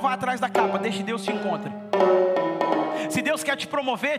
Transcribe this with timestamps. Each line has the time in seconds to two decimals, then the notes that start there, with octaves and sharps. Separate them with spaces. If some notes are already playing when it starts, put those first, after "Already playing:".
Already playing: G3
0.55 G3
1.28 G#3
1.93 G3
2.00 F#3
2.36 E3
2.61 E3
2.72 D#3